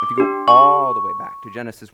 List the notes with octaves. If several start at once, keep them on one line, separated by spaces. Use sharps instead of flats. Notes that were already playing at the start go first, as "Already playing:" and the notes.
Already playing: D6
D4 G4
C#6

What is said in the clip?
if you go all the way back to Genesis